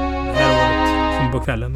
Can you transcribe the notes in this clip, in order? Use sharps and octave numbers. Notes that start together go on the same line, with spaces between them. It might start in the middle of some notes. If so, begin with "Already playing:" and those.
Already playing: C#4 F#4
C4 D#4 G#4 D#5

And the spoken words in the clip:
det här året som på kvällen.